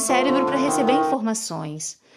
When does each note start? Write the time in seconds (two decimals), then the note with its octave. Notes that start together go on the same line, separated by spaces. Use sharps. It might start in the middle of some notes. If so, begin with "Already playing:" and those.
Already playing: A3
0.09 F3
0.28 D3
0.47 D3
0.68 D#3
0.87 D#3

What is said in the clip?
cérebro para receber informações,